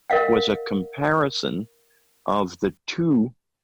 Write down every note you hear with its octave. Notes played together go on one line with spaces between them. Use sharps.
A#4 D#5 F5 F#5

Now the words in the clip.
was a comparison of the two